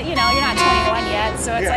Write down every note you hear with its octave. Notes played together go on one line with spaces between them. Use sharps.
C#6
F4 F#4
F#4